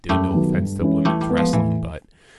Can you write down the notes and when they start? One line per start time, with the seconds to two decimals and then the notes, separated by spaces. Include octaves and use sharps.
0.09 F#2 G3 A3
0.33 D#3 F#3 B3
0.57 G2
0.81 E3 G#3 C#4 E4
1.05 E3 G3 A3
1.21 G3
1.29 G#3 B3
1.37 F3
1.53 A2 E3